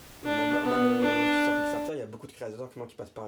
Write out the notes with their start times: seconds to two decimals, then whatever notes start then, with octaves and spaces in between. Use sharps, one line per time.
0.25 D4
0.64 B3
1.02 D4